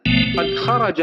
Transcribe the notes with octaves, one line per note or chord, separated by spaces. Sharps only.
A1 B2 F3 A3 B3 G5
G4
C3